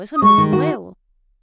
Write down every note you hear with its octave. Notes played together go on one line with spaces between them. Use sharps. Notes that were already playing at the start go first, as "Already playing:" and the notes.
D#6
G#3 C#6
D#3
F#4